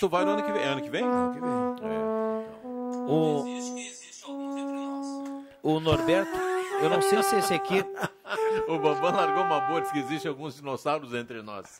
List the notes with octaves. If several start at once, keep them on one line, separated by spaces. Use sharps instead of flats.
D4
B3
B3
A3
B3
C#4
E4
F#4
G4
A4
G4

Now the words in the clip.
tu vai no ano que vem? Ano que vem? Ano que vem. É. Então. O... O Norberto, eu não sei se esse aqui... O Bambam largou uma boa, diz que existe alguns dinossauros entre nós.